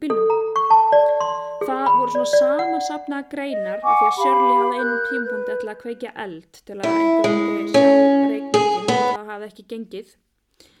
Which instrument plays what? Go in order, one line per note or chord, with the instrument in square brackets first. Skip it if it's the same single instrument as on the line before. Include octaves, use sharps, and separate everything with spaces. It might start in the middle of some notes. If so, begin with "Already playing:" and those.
[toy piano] A4
A#5
C#6
A5
D5
C6
G#4
B5
D5
D5
F#5
[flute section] D#5
F#5 G#5 C#6 D6
G4 F5 B5
A#4 F#6 G6
B4
[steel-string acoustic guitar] E4
G#3
C#4
G#4
B3